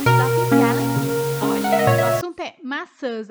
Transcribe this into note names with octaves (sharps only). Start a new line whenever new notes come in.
B2 A#4
A#3 C#4
C#3
G#3 C#4
F#5
E5
D#5
A#2 C#5
E5